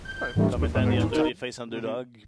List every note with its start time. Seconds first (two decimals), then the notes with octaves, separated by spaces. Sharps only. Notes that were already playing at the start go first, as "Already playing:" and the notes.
0.05 G6
0.36 G#2 D3 E3 G3 A3 A#3
0.53 A#1 D#2
0.74 E2 G#2
1.11 D#4 A#4